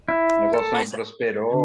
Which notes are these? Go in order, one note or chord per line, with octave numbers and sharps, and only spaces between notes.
E4
A4